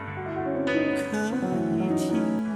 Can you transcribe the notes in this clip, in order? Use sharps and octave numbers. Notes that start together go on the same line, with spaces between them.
F#4
E4
F#4
C#4
C4
C#4
D#4
C#4
C4
F#3
E3
E3
F#3
D#4
C#4
D#4